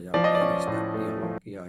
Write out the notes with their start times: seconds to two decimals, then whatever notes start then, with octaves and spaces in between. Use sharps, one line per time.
0.14 F3 D5
0.24 D#5
0.35 D5
0.41 C#4
0.67 A2
0.94 A3
1.22 F3